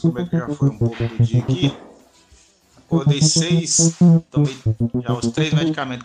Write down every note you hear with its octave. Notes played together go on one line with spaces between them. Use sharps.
E3
F3
E3
D3
C#3
A#2
A#2
A#2
B2
C3
C#3
E3
D3
D#3
E3
E3
E3
F3
E3
D3
A2
A#2
B2
B2
A#2
D#3
D#3
E3
D#3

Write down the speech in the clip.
como é que já foi um pouco do dia aqui. Acordei 6, tomei já os três medicamentos